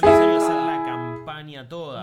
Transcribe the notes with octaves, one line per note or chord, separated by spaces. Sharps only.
E4 G#4